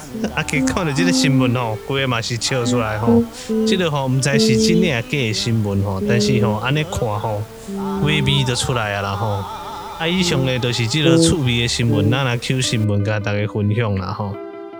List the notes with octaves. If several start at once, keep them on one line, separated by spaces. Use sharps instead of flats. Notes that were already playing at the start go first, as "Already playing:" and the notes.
A3
C4
C4
B3
A#3
A3
A3
G#3
G3
F3
E3
D3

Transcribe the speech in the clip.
阿给看到这个新闻吼，规个嘛是笑出来吼。这个吼毋知是真诶假诶新闻吼，但是吼安尼看吼，闺蜜就出来啊啦吼。啊，以上呢都是这个趣味诶新闻，咱来 Q 新闻甲大家分享啦吼。